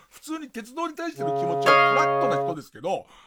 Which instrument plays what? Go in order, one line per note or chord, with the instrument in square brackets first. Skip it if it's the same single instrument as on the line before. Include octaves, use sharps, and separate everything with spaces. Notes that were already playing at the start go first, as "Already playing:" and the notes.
[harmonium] C#3
[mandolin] C#5 D#5 F5